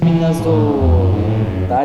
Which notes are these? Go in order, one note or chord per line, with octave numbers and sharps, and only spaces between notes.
E3
G#2
A2
G#2
E2
F#2
G#2
A2
F#2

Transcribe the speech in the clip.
meninas do, da